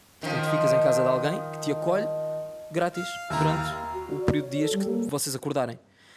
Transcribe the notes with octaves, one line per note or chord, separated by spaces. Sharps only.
D#3 F3
F5
D#2 E4 A#5 E6
F5
F#4
F#4
D5
C#5
A4
G3
A#3